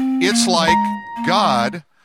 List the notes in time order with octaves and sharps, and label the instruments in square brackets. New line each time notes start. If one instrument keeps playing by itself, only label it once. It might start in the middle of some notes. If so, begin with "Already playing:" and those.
Already playing: [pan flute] C4
A#3
F#3
[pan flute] G#3 [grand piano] A#5
[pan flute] A#3
G#3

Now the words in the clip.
It's like God